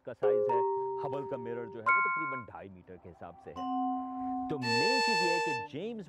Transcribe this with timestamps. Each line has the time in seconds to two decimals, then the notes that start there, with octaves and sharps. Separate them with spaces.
0.23 G#4 C5
0.49 G4 A#5
1.86 C6 F6 C#7
3.56 C4 F#5
4.64 A#4 A5